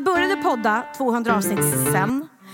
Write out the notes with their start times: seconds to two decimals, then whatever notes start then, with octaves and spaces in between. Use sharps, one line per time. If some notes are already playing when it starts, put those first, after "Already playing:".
0.15 D4
1.29 G3
1.44 F3
1.57 D3
1.72 C3
1.86 D3